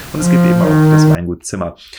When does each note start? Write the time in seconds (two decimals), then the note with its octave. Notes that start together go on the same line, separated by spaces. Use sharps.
0.20 F3
0.64 D#3